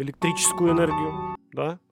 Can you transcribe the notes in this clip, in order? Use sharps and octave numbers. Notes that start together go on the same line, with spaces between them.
F#3 A5 C#6
F#3
A5 C#6
F#3
D#2 B5 D#6
D#2
A5 C#6
D#2
F#3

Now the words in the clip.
электрическую энергию, да?